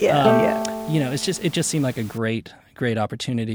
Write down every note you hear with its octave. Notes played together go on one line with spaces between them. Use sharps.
A3 G4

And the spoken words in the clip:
Yeah, um, yeah. You know, it's just it just seemed like a great great opportunity.